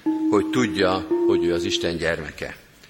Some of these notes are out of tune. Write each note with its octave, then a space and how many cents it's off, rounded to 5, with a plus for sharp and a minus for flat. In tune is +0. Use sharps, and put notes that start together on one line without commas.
D#4 +20
F4 -30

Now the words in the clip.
hogy tudja, hogy ő az Isten gyermeke.